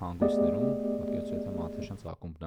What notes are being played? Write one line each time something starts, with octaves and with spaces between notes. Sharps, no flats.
A3 B3 G4 G#4 D5 D#5